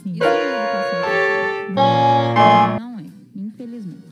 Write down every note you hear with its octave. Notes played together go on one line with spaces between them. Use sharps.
F4 A#4 B4 C#5
G4 A4 A5
A#2 C#4 G#5
A#1 A3 G#5 C6